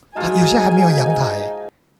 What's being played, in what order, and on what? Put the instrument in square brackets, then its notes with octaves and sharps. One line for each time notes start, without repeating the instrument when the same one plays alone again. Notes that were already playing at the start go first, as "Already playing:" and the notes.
[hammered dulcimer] G#2 F4 A5 [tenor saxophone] D#4 [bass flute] F#4 [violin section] G#5